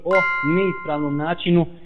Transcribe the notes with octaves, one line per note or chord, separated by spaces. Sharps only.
C6 F6 C7